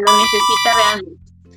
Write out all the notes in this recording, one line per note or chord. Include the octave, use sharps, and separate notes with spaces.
B5 D6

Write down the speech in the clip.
lo necesita realmente.